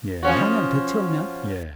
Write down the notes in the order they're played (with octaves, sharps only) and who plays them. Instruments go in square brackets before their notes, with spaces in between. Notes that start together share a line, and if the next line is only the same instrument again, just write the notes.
[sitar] F3 C#4 F#4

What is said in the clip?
예. 4년을 더 채우면. 예.